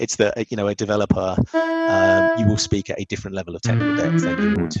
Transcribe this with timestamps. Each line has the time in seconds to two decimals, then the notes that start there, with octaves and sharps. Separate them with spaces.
1.55 E4
3.65 A#2
3.80 D4
4.04 E3
4.22 C4
4.38 G#3